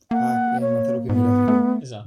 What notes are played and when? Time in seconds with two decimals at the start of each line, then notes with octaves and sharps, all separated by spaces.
0.11 A#3 F#5
0.61 C#5
1.09 G#2 B3
1.48 A3